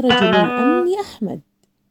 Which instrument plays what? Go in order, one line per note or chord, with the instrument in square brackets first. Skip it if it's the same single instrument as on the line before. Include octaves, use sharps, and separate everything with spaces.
[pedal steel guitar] B3
A3
G#3
B3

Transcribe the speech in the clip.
رجل الأمن أحمد